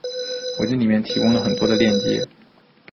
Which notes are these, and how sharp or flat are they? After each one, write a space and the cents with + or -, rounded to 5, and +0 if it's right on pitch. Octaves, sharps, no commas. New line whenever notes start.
B4 +25
B4 +5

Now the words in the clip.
我这里面提供了很多的链接。